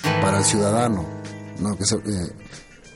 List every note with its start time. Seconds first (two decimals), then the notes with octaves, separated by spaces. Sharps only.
0.04 G#2 D#3 E3 A3 B4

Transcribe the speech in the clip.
para el ciudadano, no que se, eh,